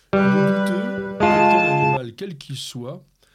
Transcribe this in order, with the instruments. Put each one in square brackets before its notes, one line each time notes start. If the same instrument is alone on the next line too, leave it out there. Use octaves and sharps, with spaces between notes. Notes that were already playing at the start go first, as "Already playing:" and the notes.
[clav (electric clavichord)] G3 [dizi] B4
[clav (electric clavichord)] G#3 F4 [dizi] A5